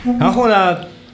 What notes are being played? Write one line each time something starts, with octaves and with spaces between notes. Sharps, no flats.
B3
B3